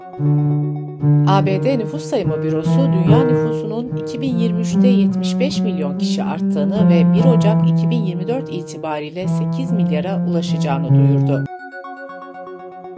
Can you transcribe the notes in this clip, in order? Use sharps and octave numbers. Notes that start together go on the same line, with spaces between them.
D3
D3
D#3
D#3
E3
D#3
D#3
F3
G3
F#3
F#3
G3
G3
F3
E3
E3
D#3
E3
F3
F3
E3
C#3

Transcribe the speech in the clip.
ABD Nüfus Sayımı Bürosu, dünya nüfusunun 2023'te 75 milyon kişi arttığını ve 1 Ocak 2024 itibariyle 8 milyara ulaşacağını duyurdu.